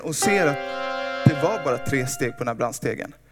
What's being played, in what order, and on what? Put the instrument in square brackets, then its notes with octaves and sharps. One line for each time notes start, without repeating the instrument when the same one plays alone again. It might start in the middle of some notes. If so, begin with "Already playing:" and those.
[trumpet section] C4 [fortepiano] G4 [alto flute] C#5 [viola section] F5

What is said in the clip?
och ser att det var bara tre steg på den här brandstegen.